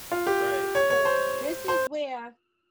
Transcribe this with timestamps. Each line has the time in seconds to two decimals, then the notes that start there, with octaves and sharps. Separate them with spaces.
0.12 F4
0.27 G4
0.75 C#5
0.90 C#5
1.05 C5
1.68 C5